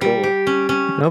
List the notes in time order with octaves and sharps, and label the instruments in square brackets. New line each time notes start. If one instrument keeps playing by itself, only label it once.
[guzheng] G3
G4
C#4
C#4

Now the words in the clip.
robo. No,